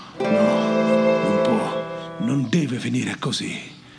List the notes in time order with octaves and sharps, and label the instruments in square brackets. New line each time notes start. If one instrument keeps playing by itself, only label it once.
[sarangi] E3 [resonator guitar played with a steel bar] G3 G4 [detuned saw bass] A3 [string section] C5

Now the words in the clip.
no, non può, non deve finire così.